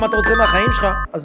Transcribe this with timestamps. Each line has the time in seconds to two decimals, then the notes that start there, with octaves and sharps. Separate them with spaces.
0.03 C#6
0.13 G6
0.24 A6
0.34 D#6
0.45 C6